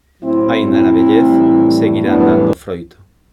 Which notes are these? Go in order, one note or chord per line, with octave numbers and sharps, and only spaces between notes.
A2 F#3 C4 E4
C4 E4
A2 E3 G3
A2 E3 G3 B3 D4